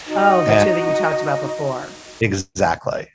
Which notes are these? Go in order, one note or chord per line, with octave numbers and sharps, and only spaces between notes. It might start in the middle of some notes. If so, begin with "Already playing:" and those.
D#4 F#4 D#5